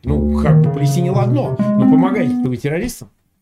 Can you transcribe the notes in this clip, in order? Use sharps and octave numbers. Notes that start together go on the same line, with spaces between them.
D2
D#3
C#3
C#3
B2
C3
G#3
C4
B3